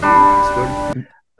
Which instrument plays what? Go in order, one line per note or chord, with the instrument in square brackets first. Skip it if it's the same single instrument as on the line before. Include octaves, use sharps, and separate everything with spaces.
[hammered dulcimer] G3 D4